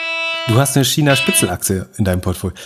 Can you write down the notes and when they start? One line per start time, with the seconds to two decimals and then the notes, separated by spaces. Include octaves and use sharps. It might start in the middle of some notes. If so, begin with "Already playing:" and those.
Already playing: E4
1.11 E4
1.27 E4